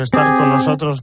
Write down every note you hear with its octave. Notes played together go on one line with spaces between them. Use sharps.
C4 G4 G#4 G#5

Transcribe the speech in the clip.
estar con nosotros,